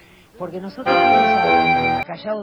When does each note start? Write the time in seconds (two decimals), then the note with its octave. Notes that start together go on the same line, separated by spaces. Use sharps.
0.86 G2 F3 G5
1.11 A3
1.44 E2
1.75 E2 B2